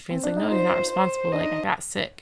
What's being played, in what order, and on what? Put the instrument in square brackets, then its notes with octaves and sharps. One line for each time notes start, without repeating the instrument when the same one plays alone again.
[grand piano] C4
D4
D#4
[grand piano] F4 [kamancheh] C5
[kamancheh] C5
[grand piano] D4 [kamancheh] D#5
[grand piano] D#4